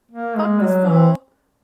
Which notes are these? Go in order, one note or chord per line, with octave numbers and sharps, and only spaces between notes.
A#3
G#3
F#3
E3